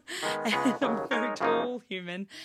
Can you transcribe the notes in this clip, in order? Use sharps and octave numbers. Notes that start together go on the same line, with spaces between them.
D#3 G#3 B3
C#2 C#3 G#3 B3
D#2 C#3 F#3
G#3 D#4 A#4 C#5
F#2 C#3 F3 A#3 D#4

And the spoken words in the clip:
and I'm a very tall human,